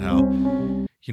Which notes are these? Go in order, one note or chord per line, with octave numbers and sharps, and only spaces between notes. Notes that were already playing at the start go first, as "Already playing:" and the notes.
Already playing: C2
C4
C3 C#4
C#4
C2